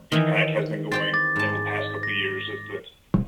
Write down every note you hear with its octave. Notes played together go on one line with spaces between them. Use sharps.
D#3 E3
C4 G4 G5 A6
D6 A6
G#2 A5
A#6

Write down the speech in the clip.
BPAC has been going in the past couple of years is that